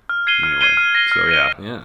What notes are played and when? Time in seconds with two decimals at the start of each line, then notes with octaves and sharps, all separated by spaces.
0.09 F6
0.27 G#6 C7 D#7 G7
0.43 F6
0.61 G#6 C7 D#7 G7
0.77 F6
0.95 A#6 D#7 G7
1.12 F6
1.29 A#6 D#7 G7